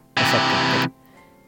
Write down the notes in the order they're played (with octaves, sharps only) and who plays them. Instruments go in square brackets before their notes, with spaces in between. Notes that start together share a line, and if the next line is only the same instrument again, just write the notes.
[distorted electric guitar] C3 E3